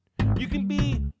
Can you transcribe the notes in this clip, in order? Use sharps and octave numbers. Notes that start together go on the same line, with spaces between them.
G#1
F3
G3
B2
C#2